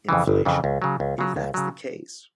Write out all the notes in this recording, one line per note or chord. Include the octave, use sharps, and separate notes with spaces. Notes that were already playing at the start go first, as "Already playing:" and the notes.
F2 C#3 E3
G1
F2 C#3 E3
C#2
C#3 F#3
C#2
C#3 F#3
C#2
C#3 F#3